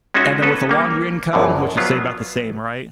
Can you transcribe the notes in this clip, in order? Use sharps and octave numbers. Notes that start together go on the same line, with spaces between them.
G#3 C#4 D#4 F4 F#4 E5
B3 C#4 A4 B4
G3 A#3
A#1 F#2 B2 D3
F3 F#3 B3 F4